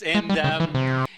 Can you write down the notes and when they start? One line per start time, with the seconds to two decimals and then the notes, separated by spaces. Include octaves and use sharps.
0.15 G#3
0.30 G3
0.44 C#3
0.60 E3
0.74 C3